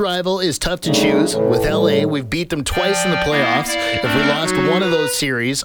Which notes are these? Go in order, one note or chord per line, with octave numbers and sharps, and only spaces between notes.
G2 C#3 G3 A3 D4 D#4
A2 E3
A2 G3
F3 D5 G5
A#3 B3 E4 D#5 F5
E4 D5 F5
A3 C4 D4 A#4 D5
F#3 D#4 F#4
B4 A#5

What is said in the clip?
rival is tough to choose. With LA, we've beat them twice in the playoffs. If we lost one of those series,